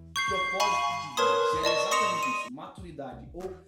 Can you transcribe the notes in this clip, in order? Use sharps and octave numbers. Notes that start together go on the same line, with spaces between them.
C#6 G6 C7
F5 G#5 B5 C#6 D#7
A#4 B4 C#5 A5 C6 D#6
D5 D#5 A5 C#6
C6 D#6 A#6 C#7 E7 F7
D#7